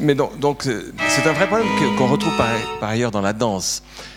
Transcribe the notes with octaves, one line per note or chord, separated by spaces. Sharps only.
D#4 D5 E5 G5 G#5 C6
G#2 G#3 C4 A#4 B4 B5
F#4 A4 A#5 D#6 E6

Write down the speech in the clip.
Mais donc, c'est un vrai problème qu'on qu retrouve par ailleurs dans la danse